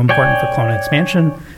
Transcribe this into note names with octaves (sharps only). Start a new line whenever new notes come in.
C#5 D5 G5 G#5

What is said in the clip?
important for clonal expansion,